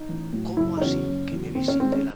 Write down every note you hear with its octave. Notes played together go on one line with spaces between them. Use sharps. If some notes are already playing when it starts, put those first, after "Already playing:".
Already playing: D#4
A1
A2 F#3
F#1 E4
D#4
E2 C#3 F#3 C#4
F#1
E2 C#3 F#3
D#2 C4
C#4
D#3 G#3 C4
C#4